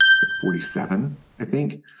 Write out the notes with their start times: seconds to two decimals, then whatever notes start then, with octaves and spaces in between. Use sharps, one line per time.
0.01 G6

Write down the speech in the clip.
like 47, I think,